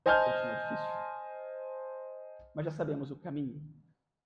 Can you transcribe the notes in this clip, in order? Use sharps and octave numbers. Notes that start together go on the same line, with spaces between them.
C5 D#5 G#5 A5 F6 G6